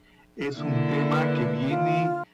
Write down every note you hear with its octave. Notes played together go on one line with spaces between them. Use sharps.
D3 A#3 E4
B4
F4